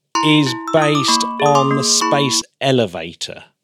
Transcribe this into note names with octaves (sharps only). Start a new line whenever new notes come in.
E4 A#5 C6
E4
E6
E4 D#6
D6
A#3 B5 C#6
G#4
D#6
C6 D6
A#3
E4 B5 C#6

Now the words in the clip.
is based on the space elevator,